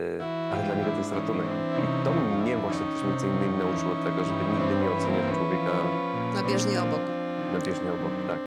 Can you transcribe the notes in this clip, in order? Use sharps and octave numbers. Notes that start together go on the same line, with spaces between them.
E3 E4 F#4
G#2 F4 G4
F4
G#2 D4 E4
E4
E3 C#4 D#4
E3 C4 D4
E4
C3 C#4 D#4
F2 C#4 D#4
F4
F2 D4 E4
D#3 C#4 D#4
C3
F2
E3
E3
G2
D#4
G2 C4 D4
B3 C#4
E3
C#4
A#3 C4
E3
B3 C#4
F3
F3
A#2
A#2 C4 D4
F3
F3
D#3
D#3
F#2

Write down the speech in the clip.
ale dla niego to jest ratunek. I to mnie właśnie też między innymi nauczyło tego, żeby nigdy nie oceniać człowieka Na bieżni obok. Na bieżni obok, tak.